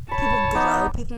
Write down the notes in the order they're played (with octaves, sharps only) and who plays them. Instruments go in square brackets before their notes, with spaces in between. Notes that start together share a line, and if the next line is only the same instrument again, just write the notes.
[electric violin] C#5 A5 [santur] B5
[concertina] B3 D#4 [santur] D6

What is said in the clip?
People grow, people